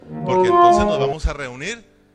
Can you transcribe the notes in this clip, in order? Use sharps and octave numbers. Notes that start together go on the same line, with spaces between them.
D#2
F#3
F4
G#3
C#3